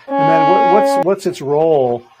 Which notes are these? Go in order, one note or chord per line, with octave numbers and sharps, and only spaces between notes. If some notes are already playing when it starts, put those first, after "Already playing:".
C#4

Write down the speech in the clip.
and then what, what's what's its role